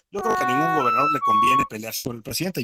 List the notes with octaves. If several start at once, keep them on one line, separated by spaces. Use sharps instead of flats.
F#4
E6
C#6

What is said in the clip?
Yo creo que a ningún gobernador le conviene pelearse con el presidente.